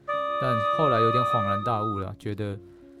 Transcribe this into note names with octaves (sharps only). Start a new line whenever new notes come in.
D5 D#6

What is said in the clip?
但后来有点恍然大悟了，觉得